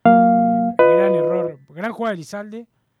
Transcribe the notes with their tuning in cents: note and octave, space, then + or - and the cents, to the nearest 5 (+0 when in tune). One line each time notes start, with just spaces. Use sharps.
F#3 +0 A#3 +0 F5 +0
F4 +0 B4 +15 D#5 -10